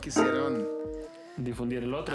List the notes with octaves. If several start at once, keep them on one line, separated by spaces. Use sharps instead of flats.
D#4 A#4